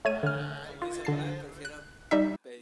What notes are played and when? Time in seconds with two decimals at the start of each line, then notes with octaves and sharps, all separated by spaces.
0.05 A3 C#5 D#7
0.23 D3 F6
0.82 F4
1.05 D3 A5 C7
1.65 F#6
2.11 G3 D#4 E5